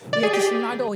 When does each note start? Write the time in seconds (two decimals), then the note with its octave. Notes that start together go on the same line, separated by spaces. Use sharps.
0.13 D5
0.23 G#4
0.33 G4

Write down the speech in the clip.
iletişimlerde o